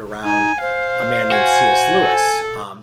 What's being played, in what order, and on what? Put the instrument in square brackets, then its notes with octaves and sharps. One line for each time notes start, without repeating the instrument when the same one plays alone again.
[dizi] D#4 [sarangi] G#5
[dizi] C5 [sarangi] F5
[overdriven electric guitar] F#4 [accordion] G#5
[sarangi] A4